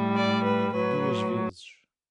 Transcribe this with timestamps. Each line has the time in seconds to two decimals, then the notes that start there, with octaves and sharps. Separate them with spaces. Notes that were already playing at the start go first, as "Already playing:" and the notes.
Already playing: A2 G3
0.16 D5
0.44 B4
0.73 A2 F#3 B4